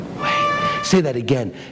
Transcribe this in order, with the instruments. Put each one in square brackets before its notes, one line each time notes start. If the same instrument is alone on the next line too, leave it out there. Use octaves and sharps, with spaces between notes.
[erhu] D5